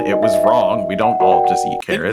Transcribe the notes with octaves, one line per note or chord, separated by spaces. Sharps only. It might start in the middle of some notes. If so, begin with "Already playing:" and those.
Already playing: D#4 F#4 A#4 D5 G#5
D#5
E5
D#5
E5
D#5
F#5
F#4 A#4 D5 F#5
G5
F#5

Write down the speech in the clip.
It was wrong. We don't all just eat Didn't- carrots.